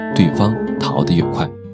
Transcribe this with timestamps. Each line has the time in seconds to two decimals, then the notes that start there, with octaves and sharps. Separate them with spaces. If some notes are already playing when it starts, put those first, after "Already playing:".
Already playing: A3
0.11 C#3
0.33 C#2
0.56 G#3
0.77 C#3
1.00 C#2
1.21 C#2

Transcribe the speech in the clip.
对方逃得越快。